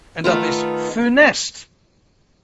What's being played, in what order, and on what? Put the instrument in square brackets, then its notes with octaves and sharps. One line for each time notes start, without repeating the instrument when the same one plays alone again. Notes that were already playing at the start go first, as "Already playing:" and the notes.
[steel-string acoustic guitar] D#3 A3 B3 F4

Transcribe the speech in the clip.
En dat is funest.